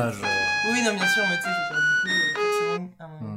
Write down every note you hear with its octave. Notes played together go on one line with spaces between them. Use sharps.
G#5
G5
F5
F#6
A#6
G#4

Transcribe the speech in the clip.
tournages. euh, Oui, oui, non, bien sûr, mais tu sais, je veux dire, du coup, euh, forcément, à un moment Hmm.